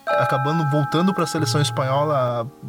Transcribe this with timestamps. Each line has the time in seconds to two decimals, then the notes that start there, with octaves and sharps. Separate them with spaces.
0.07 D5 E5 G#5 E6 G6
1.38 A#2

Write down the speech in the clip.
acabando voltando para a seleção espanhola,